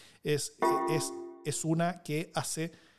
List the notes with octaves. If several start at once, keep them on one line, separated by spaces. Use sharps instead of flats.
C#4 F4 G4 A4 E5